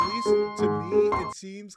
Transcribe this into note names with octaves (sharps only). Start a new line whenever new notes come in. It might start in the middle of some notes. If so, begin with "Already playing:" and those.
Already playing: C6
G#3
G#2
G#3
C6